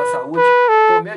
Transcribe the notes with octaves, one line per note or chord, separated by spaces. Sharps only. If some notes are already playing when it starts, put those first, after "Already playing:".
Already playing: B4
B4
A4